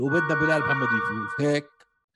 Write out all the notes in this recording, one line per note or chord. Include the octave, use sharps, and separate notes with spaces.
A#4 C#6 D6 F#6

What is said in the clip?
وبدنا بلال محمد يفوز هيك.